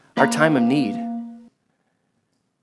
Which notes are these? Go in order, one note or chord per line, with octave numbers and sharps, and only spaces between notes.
A#3 B4 F5 A#5